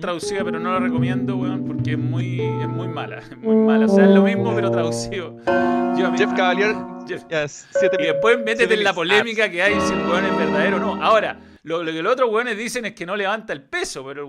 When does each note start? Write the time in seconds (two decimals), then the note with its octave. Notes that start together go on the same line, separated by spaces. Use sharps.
0.23 G#4
0.40 A#3
0.76 B3
0.98 C3
1.42 D4
1.66 D#4
1.79 B2
2.39 A4
2.64 E4
3.45 A3
3.88 G3
4.38 A#2
5.47 F#3 B3 F4 C#5 A5 A#5
7.75 C#5
9.67 E2 G3 G#3 D#4 A#4 C#5 E5 A#5